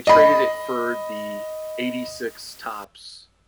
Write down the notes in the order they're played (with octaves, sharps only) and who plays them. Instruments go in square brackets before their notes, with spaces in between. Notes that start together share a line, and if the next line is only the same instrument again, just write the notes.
[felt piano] D#5 B5